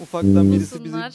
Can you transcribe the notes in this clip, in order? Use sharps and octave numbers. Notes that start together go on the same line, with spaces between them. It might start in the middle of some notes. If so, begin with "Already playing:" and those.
G2